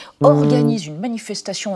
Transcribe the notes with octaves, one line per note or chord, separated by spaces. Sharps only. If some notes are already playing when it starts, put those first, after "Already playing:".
D3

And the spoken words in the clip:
organise une manifestation.